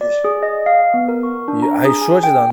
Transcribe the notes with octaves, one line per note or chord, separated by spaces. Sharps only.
D5
G#4
D#5
F5
B3
A#4
C#6
D4
A#5
G#4
G#5
G5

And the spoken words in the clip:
keşke. Hayır şu açıdan